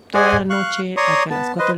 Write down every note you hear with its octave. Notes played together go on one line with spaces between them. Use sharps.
G#4 C5 D5 D#5 F#5 G#5
F5 C#6 F#6
C#5 D5 A#5 C6 C#6 D#6
B3 A5
B4 C5 D#5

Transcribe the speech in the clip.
toda la noche a que a las 4 de